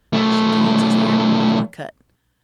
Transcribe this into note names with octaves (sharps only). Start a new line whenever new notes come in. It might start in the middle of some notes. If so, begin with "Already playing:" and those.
B1 A3